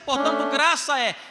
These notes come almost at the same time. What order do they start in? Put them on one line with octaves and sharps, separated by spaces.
C#4 D4 A3